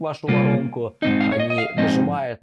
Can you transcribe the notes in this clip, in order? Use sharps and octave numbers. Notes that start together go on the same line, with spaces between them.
C3 G3 A#3 F4
G#2 F3 C4 D#4 D#5
F5
C#5
D#5
D#5
F5
G#2 F3 C4 D#4 D#5